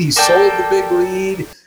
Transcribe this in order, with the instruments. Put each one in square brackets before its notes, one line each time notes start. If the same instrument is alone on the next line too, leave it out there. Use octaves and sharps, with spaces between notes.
[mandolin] A#3 A4 D5 G5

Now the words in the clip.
He sold the big lead.